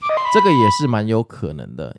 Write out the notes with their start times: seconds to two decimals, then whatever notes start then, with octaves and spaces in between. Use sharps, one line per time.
0.02 D6
0.09 D#5
0.17 C6
0.25 B5